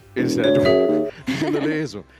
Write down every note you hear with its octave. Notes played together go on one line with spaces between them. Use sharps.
E1
D2 C#5
F#2 G#4 E5
D#2